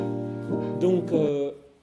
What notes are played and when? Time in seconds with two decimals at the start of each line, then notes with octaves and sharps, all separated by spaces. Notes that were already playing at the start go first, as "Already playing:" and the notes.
Already playing: A#2 G3 A#3 D4 G4
0.48 A#2 G3 A#3 D#4
1.13 D#3 G#3 C4 D#4